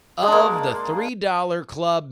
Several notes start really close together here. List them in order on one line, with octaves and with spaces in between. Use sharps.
G#3 D4 A#3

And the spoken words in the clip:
of the $3 club.